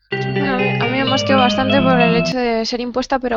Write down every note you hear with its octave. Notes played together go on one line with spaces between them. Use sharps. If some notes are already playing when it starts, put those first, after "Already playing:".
C2 G4
G3 G4
C2 G#4
A#2 A#4
G#2 D5
G#3
D#5
G#2
E5
F3
E2 E5